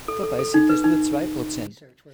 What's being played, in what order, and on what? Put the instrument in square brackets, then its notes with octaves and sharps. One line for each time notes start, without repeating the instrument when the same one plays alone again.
[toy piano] A4
A4
A4
D#4
B4
D#4